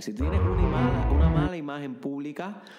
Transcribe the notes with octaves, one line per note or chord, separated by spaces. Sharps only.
D#2
F#2
G#1
C3
B3
A1
D2
E3
D3